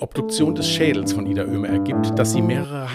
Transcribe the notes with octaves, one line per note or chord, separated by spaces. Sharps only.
A3
G2
E3
G2
G2
G2
G2
G2
A2
A2
F3